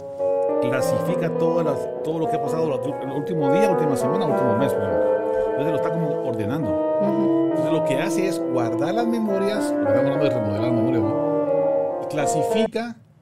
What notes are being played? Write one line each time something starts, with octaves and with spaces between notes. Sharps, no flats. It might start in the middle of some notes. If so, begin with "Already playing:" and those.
Already playing: C#3
F#2 C#4
C#3 D4
E3 C4
F#2 B3
C#2 B3
B2 A3
C#2
C#2 A#3
B3
B2
C4
C#2
C#4
F#2
F#2 C#4
F#2 B3
F#2 A3
E3 G3
F#2 A3
G#2
G#2
G#2
E3
E3
E3
D#2 D#4
C#3
E4
D#2
E3 D#4
C#3
E4
E3
C3
F3
F3
C3 E4
F3 D4
D2 C#4
D#3 D#4
D#2
E4
D#2
D#3 D4
D#2
C#4
D#3
F3
G#2 A#3
A3